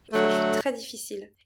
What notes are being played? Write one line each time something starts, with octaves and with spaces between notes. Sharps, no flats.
D3 F#3 A3